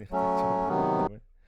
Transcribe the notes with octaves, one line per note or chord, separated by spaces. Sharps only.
F#3 A3 C#4
C3 D#3 F#3 B3